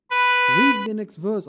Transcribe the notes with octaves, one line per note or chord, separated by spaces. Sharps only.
B4